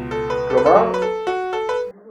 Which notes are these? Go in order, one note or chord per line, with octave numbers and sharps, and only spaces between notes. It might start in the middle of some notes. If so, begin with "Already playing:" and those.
Already playing: C#2 B2
A4
B4
A4
B4
A4
F#3
B4
A4
F#4
A4
B4